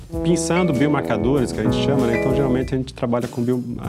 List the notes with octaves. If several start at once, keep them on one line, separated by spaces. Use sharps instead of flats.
E3
E2 D5 C#7
B2 F#3 G#3 B3
E3 D5 B6 D7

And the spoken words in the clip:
pensando biomarcadores, que a gente chama, né? Então, geralmente a gente trabalha com, bio,